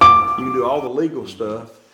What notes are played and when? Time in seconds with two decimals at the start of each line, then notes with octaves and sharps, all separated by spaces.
0.01 D6